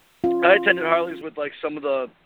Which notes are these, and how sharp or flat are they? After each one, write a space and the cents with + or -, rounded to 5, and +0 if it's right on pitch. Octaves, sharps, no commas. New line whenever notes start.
C#4 -30 F4 +0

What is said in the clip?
I attended Harley's with like some of the